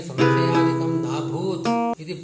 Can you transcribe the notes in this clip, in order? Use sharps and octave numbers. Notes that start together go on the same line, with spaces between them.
C3 E4 G#4 B4
E4
A#3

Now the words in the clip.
ಸಂಶಯಾಧಿಕಂ ನಾಭೂತ್ ಇದು